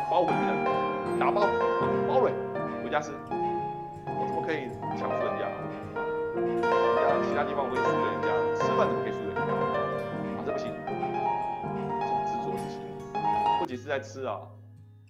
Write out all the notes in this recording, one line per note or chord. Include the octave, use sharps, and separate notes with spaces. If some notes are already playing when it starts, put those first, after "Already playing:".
Already playing: D3 G#5
D#3 G3 A#3 G5
C5
A#2 F3 A#3
A#4
C5
C3 G3 A#3
D#3 A#3 D5
A#2 F3 G#3 G#5
C3 D#3 G3 A#3 G#5
D#3 G3 A#3 A#5
G5
C5
D#5
D5
D#3 G#3
A#4
A#2 F3 A#3
A#4
C5
D5
D#5
A#2 G3 A#3 D5
A#4
D#3 A#3 C5
A#4
C3 G3 A#3 C5
D3 G3 A#3 A#4
C5
C5
D5
D#3 G3 A#3
D#5
C3 F3 G#3 G5
G5
G#5
A#5
D3 G3 A#3
A#5
G#5
D3 G3 A#3
D#3 G#3 G#5
A#5
G#5
A#5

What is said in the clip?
包回去再说，打包啊，包了回家吃。我怎么可以抢输人家啊？啊，人家其他地方我也输给人家了，吃饭怎么可以输给人家？啊，这不行。这种执着之心啊，不仅是在吃啊，